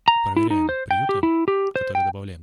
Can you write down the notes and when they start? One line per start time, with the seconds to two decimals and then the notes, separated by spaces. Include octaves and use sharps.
0.08 A#5
0.37 E4
0.50 D#4
0.69 C5
0.91 G5
1.09 G4
1.23 E4
1.48 G4
1.76 C5
1.95 G5